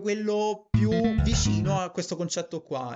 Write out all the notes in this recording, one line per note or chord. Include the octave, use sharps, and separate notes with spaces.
A2
F3
A3
C#2
D1
G#2
D3